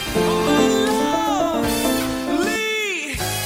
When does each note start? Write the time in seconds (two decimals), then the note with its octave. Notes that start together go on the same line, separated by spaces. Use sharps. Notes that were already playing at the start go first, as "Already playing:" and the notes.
0.15 F3 A3
0.47 D4
0.57 A3 C4
0.99 D4
1.12 E4
1.27 D4
1.39 E4
1.53 A#3 D4
1.84 C4 E4
2.27 D4 F4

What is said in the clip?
Oh, my love, Lee,